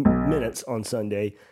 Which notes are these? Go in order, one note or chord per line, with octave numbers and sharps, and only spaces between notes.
B1